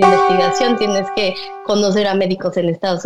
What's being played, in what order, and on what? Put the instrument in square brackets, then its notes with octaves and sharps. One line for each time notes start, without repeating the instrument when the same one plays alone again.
[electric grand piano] G4 F#5 G5 C#6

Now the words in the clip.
investigación, tienes que conocer a médicos en Estados